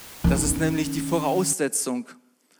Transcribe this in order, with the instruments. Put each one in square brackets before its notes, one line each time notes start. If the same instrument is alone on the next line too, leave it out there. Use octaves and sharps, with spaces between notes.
[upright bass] D#3 C#4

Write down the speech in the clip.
Das ist nämlich die Voraussetzung